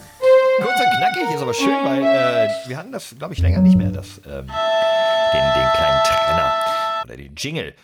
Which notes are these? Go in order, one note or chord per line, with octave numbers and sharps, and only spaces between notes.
C5
F#5
A#4
C#4
E5
F2
F#3
G2
E5 A5